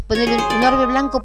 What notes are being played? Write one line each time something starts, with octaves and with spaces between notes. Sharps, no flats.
C#5
G#4
C5
D5
D#5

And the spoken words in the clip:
poner un, orbe blanco